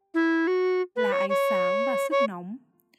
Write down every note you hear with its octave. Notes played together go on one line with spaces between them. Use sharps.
E4
F#4
B4
C#5
C#5
C#5